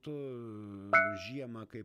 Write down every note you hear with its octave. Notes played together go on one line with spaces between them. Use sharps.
E5 E6 F#6 C7 C#7